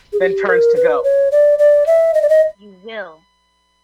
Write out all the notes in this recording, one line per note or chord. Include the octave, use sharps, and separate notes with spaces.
G#4
G4
A#4
B4
C#5
D5
D5
E5
D#5
D5
D#5